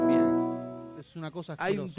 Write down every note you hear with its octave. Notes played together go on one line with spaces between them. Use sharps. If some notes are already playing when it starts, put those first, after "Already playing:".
Already playing: B2 F#3 B3 E4